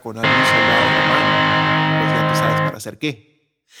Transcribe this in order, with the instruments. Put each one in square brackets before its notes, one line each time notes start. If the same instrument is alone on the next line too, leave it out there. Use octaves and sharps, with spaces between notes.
[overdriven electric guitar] D#3 C4